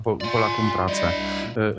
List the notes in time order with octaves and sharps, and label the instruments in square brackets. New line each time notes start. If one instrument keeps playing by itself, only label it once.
[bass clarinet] F4 [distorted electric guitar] D5 G#5
[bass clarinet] G3 [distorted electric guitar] E4 D#5
[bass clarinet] C2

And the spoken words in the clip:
po, Polakom pracę, e,